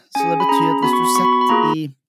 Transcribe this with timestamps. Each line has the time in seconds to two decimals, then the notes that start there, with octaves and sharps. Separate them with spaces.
0.15 C#4 G#4 G#5
0.40 B5
0.49 C#4 G#4 A#5
0.83 B3 F#4 B5
0.93 C#6
1.05 B5
1.16 B3 F#4 C#6
1.24 B5
1.33 C#6
1.41 B5
1.49 A#3 F4 G#4 A#5